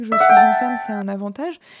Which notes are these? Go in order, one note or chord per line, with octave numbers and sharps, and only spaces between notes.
E5
F#5
G5
A5